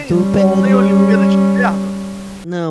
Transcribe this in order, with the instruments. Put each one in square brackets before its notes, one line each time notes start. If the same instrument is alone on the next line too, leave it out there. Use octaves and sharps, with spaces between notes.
[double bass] G3 C#4